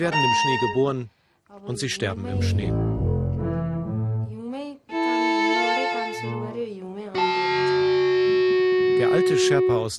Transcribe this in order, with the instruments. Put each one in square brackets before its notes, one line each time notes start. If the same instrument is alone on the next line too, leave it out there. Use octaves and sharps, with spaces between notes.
[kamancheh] A#5
[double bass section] F#1
A1
F1
E3
A2
[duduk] E4 [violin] A4
[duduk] F4
A#2
[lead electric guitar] F#4 A5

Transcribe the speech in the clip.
werden im Schnee geboren und sie sterben im Schnee. Der alte Sherpa aus